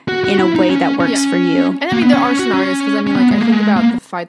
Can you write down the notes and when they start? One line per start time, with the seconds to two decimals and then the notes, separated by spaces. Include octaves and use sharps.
0.08 F#4
0.24 F#4
0.39 E4
0.56 D#4
0.70 C#4
1.00 C#4
1.92 A#3
2.02 B3
2.14 C#4
2.24 C#4
2.39 F#4
2.54 C#4
3.07 C#4
3.16 B3
3.31 G#3
3.41 A#3
3.52 G#3
3.77 A#3